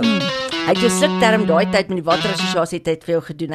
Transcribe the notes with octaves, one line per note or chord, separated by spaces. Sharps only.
C#4
C#4
C4
E3
F#3
D#3
E3
F#3